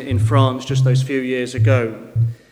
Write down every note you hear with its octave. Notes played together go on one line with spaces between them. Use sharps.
G2
A2
A#2
C3
A2
A#2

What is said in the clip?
in France just those few years ago.